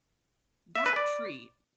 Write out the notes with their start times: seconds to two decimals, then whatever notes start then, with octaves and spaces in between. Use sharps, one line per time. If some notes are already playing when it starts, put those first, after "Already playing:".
0.75 E5
0.86 B4
0.96 D5